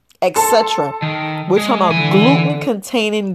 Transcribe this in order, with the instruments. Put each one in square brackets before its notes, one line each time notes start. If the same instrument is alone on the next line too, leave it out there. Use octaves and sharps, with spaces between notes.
[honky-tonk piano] A4 A5 C6
[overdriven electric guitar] D#3
G#3
[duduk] D3 [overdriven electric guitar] E3 G#5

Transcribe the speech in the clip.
etc. We're talking about gluten containing